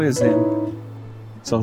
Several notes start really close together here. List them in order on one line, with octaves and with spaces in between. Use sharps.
B4 C#5 D#4 E4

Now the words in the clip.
exemplo. São